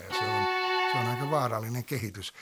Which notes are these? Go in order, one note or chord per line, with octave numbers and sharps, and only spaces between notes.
F#4 A5